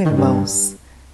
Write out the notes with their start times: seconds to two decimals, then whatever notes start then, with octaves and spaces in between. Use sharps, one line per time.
0.05 D#3
0.11 G#2
0.16 G2